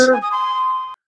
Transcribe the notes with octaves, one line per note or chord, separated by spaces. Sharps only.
G#5
D#6
C6